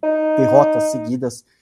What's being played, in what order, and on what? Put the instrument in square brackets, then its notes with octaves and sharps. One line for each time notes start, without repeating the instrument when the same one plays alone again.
[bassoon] D#4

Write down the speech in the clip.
derrotas seguidas